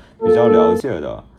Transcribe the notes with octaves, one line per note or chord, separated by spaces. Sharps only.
A#3 F4 A4